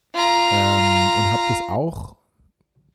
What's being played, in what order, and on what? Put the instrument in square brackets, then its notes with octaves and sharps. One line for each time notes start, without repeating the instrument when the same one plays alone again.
[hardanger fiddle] F4 A#5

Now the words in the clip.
ähm, und habe das auch